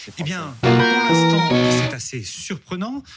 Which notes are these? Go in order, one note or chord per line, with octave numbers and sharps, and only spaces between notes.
B1 A#3 F4 F#4
A#4 B5 G6
E3
B2 D#4 C#5